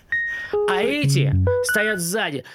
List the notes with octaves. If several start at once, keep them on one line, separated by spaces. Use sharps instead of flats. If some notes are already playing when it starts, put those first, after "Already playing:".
A#6
G#4
C#3
F#2
B4
F#6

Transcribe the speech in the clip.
а эти стоят сзади.